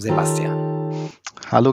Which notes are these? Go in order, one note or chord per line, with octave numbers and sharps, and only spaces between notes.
D#3 D#4 F4 G4 A4 C#5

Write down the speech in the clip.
Sebastian. Hallo